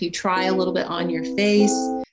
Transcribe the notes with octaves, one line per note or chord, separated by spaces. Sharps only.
C4 E4 B4
C4 E4 B4
C4 E4 A4 C5 G5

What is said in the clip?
you try a little bit on your face